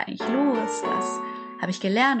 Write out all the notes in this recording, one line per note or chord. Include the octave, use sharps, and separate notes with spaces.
G2 F#3 A3
D4 A4 A#4
F#3 A3 B3 C#5